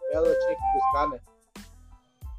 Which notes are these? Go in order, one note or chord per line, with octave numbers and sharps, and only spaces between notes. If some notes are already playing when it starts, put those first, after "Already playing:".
C5
C5
A5
G5
C6